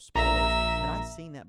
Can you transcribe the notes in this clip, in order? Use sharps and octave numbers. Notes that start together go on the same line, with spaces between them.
A#1 E5 A#5